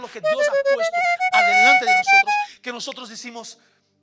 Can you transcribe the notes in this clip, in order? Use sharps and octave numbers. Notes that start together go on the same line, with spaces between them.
D#5
D5
C#5
C#5
E5
F5
F#5
F5
F#5
F#5
F5
F#5
F#5
G5
G#5